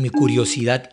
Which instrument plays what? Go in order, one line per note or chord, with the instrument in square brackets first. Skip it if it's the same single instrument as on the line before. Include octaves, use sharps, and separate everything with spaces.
[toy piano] D4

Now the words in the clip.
mi curiosidad